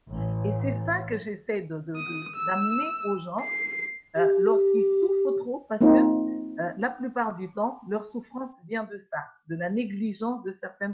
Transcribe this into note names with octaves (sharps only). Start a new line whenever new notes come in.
A1
D#6
E6
C7
G4
A#3 C4 D#4 F4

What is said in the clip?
Et c'est ça que j'essaie d'amener aux gens euh, lorsqu'ils souffrent trop, parce que euh, la plupart du temps, leur souffrance vient de ça, de la négligence de certaines